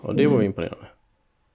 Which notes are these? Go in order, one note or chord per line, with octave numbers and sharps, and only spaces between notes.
C3 G3 A#3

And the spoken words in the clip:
Ja, det var ju imponerande.